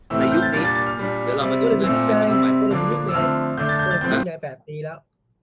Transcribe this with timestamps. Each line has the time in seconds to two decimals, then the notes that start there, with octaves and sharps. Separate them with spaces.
0.10 A2 E3 A3 C4 E6
0.22 F6
0.32 G6
0.42 A6
0.54 A#2 G3 A#3 D4 A6
0.65 A6
0.75 A6
0.86 F6
0.97 A#2 G3 D4
1.40 C3 G3 C4
1.84 A#2 A3 C4 E6
2.27 C3 G3 C4 E6
2.71 D3 F3 A#3 D4
3.09 E6
3.14 D3 F3 A3 C4 F6
3.58 D3 A3 D4 G6
3.69 A6
3.79 G6
3.91 A6
4.01 A2 F3 C4 G6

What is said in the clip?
ในยุคนี้เดี๋ยวเรามาดูพลเอกประเงื่อนยุทธ์ไขไงว่าทำไมพลเอกประยุยุทคธ์นี้ไงพลเอกประยุทธ์ไงแปดปีแล้ว